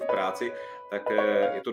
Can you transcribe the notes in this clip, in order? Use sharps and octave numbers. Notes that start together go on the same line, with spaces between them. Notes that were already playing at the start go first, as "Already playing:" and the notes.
Already playing: C#5 D#5
B4
B4
C#5
D#5
F5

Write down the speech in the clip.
v práci, tak eh, je to